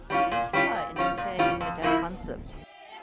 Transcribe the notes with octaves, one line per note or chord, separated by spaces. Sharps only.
G3 C#4 F4
A#2
G3 C#4 F4
A#2
G3 C#4 F4
A#2
G3 C#4 F4
F2
C#3 F3 A#3 E4